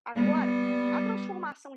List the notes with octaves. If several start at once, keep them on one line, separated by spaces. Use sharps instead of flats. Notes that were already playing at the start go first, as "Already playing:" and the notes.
G3 B3